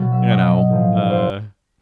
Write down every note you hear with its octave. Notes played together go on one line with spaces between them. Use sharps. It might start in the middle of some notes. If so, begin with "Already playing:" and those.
Already playing: B2 F#3
E5
D#5
A2 F3
C5